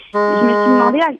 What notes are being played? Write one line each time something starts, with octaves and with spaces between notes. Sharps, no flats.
G#3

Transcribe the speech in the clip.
Je me suis demandé